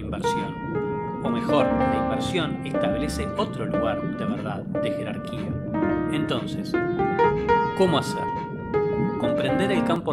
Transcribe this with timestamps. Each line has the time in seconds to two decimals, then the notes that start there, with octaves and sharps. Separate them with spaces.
0.24 A#4
0.75 G#4
1.25 A#3
1.49 D4
1.60 C4
1.70 A#3
1.80 C4
2.74 D4
3.74 D4
4.75 D4
5.74 D#4
5.82 F4
5.89 D#4
6.74 F4
6.99 G4
7.19 A#4
7.24 G#4
7.49 A#4
8.74 G#4
9.24 D4
9.49 C4
9.75 A#3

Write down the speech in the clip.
inversión, o mejor, la inversión establece otro lugar de verdad, de jerarquía. Entonces, ¿cómo hacer? Comprender el campo